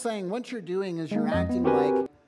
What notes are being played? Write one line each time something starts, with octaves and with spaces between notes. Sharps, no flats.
G#3 A#3
F2 D#5
B3
C4 F#4 G4 A#4 B4 G#5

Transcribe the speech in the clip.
saying what you're doing is you're acting like